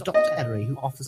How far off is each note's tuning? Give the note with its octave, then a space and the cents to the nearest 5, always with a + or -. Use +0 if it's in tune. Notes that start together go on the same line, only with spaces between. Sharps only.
D#5 -15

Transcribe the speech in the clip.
Dr. Ellery, who offers